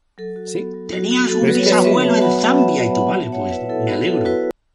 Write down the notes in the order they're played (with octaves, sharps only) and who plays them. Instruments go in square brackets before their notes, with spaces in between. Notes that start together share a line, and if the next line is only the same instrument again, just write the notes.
[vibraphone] F#3 A4
F#4
B3
F#3
F#3 F#4
F#4
F#4
B3 A4
F#3 F#4 B4
C#5
B3 F#4 B4
B3 B4 E5
F#4 E5 A5
F#4 F#5 B5
B3 F#5 B5
B3 E5 A5
F#4
F#4 F#5 B5
B3 E5 A5
B3 C#5 F#5
E4 B4 E5
E4 A4
B3 F#4
B3 A4
A4
E4 F#4 B4